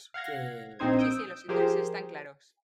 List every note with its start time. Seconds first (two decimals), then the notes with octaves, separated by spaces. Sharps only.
0.14 F5 F#5 G#6 A#6
0.79 A#1 C4 D#4 C5 G#6
0.99 D#6 E6 G6 D7
1.49 F3 G4 G#4 A#4 C5